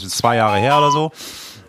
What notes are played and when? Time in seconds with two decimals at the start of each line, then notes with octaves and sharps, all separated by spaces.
0.23 F#5
0.47 G#5
0.70 B5